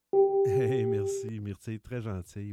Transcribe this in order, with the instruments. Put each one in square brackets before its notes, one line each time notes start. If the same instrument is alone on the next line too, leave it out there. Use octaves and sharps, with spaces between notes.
[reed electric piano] G4